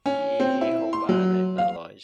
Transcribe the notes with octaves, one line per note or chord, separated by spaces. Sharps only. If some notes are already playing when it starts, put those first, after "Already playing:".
C#4
C4
E4
C6
F#3
F5